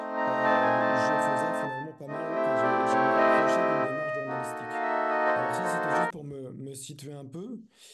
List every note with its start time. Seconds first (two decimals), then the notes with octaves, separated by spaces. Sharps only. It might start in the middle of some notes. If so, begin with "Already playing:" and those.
Already playing: A3 C4 D#4
0.17 A#5
0.44 A5
0.62 G#5
0.80 A5
1.53 A5
2.08 A3 C4 E4 G4 D#5
2.36 E5
2.63 D5
2.90 C#5
3.17 D#5
3.33 E5
3.45 D#5
4.27 A#3 D#4 F#4 A4
4.74 F5
4.82 E5
5.09 D#5
5.27 C5
5.37 C#5
5.64 C5
5.91 A#4